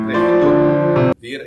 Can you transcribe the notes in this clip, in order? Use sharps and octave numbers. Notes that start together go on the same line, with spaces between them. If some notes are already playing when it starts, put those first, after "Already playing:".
Already playing: A2
F3 C5 D5
D3
F3
C3